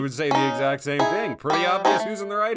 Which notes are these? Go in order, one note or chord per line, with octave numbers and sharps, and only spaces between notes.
C#4 D#4
D#4 E4 G#4
G3 G4
A3 C4 C#4 D#4 G#4
A3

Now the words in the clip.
would say the exact same thing. Pretty obvious who's in the right